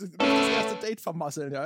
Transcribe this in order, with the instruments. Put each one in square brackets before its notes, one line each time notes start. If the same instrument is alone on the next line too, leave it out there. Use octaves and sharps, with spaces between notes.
[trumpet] A3 [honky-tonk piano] C#4 [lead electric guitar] F#4 A4 [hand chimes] B4